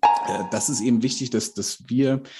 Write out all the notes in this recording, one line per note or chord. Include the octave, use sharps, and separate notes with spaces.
G#5 A#5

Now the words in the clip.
äh, das ist eben wichtig, dass, dass wir